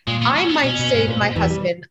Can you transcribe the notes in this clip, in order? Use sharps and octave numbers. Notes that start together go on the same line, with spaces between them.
A#2 G#3
B3
C#4
B3
B2 C#4
B2
G#2
A#2
B2
E2 E3
G3